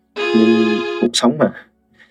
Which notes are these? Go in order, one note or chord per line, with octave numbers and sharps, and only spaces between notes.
F4 G#4